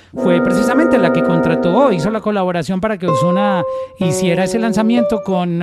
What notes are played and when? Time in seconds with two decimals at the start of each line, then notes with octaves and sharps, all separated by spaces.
0.16 E2 C3 B3 A#4
3.08 C5
4.01 F#3
4.97 D5